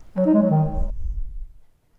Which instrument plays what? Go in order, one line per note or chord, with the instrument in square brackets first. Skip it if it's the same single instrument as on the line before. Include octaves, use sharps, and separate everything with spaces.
[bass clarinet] F#3
D#4
G#3
F#3
D#3